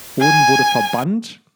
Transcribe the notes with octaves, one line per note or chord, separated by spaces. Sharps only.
G#5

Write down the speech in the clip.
Oden wurde verbannt.